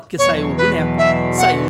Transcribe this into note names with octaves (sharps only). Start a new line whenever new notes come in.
E2 B2 F#3 C#5
B4
E5
F#5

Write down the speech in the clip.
porque saiu o boneco, saiu o